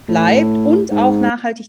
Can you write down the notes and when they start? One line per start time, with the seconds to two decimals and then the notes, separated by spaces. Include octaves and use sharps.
0.09 A2
0.92 G#2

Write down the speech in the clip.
bleibt und auch nachhaltig